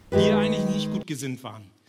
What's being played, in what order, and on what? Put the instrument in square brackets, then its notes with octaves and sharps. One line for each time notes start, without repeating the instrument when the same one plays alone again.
[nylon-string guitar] D#3 G#3 G4 B4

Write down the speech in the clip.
die ihr eigentlich nicht gut gesinnt waren.